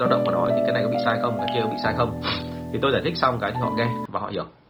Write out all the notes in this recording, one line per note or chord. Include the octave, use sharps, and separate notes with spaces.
B2 G#3 B3 D4 D5
E5
F5
G#5
E2 B2 B3 D4 A5
A5
B2 A3 D4 B5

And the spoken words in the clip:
lao động mà nói thì cái này có bị sai không, cái kia có bị sai không? Thì tôi giải thích xong cái thì họ nghe và họ hiểu.